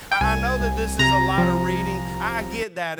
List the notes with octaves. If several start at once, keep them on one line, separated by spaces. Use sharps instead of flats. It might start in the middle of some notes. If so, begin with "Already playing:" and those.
G5
C2 G#5
C2
C3 A#5
F3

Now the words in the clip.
I know that this is a lot of reading. I get that.